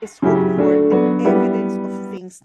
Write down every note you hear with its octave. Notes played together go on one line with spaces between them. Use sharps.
C#3 F#3 C#4 E4 G4
D3 A3 D4 F#4
F#3 B3 D4 F#4
G3 B3 E4 G4